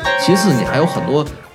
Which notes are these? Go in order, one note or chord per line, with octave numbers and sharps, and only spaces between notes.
C5 C#5 G5 A#5 C#6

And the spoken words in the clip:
其次你还有很多